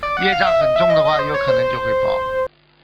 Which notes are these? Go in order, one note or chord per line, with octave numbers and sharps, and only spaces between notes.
D5
F#5
F5
E5
D#5
E5
D#5
D#5
C5
C#5
C5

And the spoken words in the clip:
业障很重的话，有可能就会报。